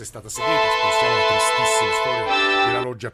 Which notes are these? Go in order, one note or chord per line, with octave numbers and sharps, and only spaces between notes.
A4 B4 E5 A5 C6
D4 G4 B4 G5 E6 A6